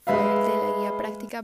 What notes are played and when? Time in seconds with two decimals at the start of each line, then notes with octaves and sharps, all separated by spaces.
0.07 G#3 B4 E5 F5